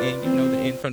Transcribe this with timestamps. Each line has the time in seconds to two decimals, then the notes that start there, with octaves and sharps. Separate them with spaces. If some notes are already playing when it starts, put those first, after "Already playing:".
Already playing: F4 B4 D5
0.24 C4